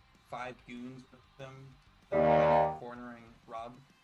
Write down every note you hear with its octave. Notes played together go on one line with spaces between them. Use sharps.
D#2 G3